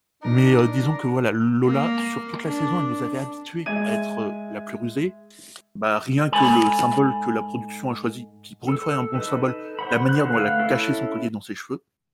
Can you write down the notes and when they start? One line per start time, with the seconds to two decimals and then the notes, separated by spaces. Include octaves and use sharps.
0.23 D4 D#4 A#4
1.65 A#3
2.47 D4
3.66 G#3 E5 G#6 D#7
6.32 G#2 A4 G#5 B5
8.68 A4 E6
9.14 D#4 A4 B4
9.79 C5 F#5 B5
10.09 D3 F#5 F#6
10.33 A3 B4 F5 F#5
10.59 C#4 E4 A4